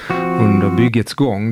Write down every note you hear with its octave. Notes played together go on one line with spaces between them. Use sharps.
F3 C4 F#4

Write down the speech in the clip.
under byggets gång.